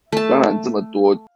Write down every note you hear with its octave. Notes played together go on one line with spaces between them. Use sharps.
A3 A5